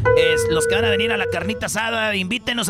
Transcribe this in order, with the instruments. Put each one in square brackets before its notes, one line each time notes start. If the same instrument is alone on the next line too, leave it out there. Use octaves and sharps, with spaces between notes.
[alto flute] A#4 [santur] B4